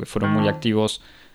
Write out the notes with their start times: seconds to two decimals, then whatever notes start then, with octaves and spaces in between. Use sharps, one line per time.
0.24 D#3
0.38 F2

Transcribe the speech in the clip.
que fueron muy activos